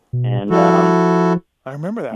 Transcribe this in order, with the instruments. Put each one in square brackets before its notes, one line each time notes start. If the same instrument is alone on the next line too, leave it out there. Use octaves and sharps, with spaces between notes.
[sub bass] B2
[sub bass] F3 [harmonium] E4 F#4 A4